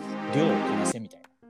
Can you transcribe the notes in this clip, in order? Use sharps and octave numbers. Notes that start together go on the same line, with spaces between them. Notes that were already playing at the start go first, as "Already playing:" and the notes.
Already playing: D#3 G#3 C4 D#4 G4
F3 G#3 C4 F4